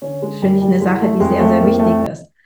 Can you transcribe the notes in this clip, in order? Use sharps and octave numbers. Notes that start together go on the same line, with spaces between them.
D3 C#4
G#3
F#2 G3
G3
E3 G#3
A3
F2 G#3
A3
A2 A#3
A3